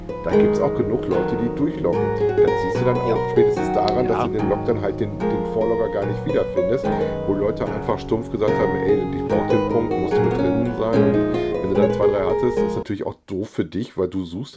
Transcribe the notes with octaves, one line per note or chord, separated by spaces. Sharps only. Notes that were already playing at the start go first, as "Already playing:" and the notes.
Already playing: G#2 F3
B4
F#2 D#3 G#3
F2 D#3 F#3
G#2 F#3 A#4
G#4
F#4
G#4
A#4
B2 F#3 B4
B4
A#4
G#4
F#2 D#3 F#3 F#4
G#2 D#3 F#3
F2 F3 G#3 A#4
A#4
A#2 F#3 B4
B4
C#5
F#2 D#3 G#3 B4
A#4
B4
F#2 C#3 F#3
F#2 C#3 F#3 A#4
G#4
G#2 D#3 G#3 A#4
B4
A#4
F#4
A#2 F#3 G#4
A#3
B3
C#4
B3
A#2 F3 G#3 C#4
D#4
F4
B4
A#2 G#3 B4
C#5
B4
G#4
A#4
F3 G#3 A#4